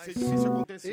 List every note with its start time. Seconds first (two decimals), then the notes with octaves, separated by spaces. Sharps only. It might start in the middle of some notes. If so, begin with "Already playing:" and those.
0.16 B3
0.22 F#4
0.27 C3
0.32 B3
0.38 A3